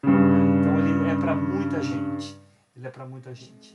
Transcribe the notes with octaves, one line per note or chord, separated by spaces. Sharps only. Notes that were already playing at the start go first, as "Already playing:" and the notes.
G2 C#3